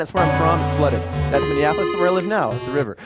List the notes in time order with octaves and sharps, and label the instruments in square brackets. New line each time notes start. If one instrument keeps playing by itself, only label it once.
[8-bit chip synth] F2 D3 [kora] B3 D4 C#5
[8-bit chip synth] D#2 D3
F4 G#4
B2